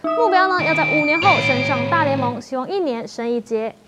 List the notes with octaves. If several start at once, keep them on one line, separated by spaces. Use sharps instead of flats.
D#4 E5 D#6
D#3 F#3 D7
A2 D#3 C#5 B5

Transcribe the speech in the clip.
目标呢，要在五年后升上大联盟，希望一年升一阶。